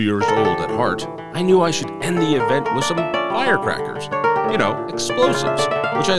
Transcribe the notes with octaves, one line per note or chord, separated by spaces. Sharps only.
D3 A#4
A4
D3 G4
A4
F3
A2
A2
E3
E3
E3
G2
E3
E3
C#3
D3 A4
D3
A#4
A#3
A3 A#4
D4 D5
F3 E5
C#4 D5
G3
G3
D3
D3
D3
D4 C#5
D4 A#4
G4
A2 E5
D4
A#2
A#2
E3 D5
C#3 F4
F4
D4 E5
D3 D5
D3 E5
F5
A#3 G4